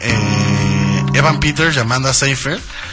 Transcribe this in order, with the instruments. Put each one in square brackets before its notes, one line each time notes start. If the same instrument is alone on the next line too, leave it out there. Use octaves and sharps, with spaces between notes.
[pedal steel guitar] C#3 G3 D#4 F#4